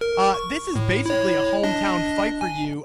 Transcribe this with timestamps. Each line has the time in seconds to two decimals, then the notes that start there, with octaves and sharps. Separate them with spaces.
0.01 A#4
0.34 C#6
0.75 A2
1.06 E4 C#5
1.63 D4 D#5
2.41 G#5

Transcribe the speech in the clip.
Uh, this is basically a hometown fight for you.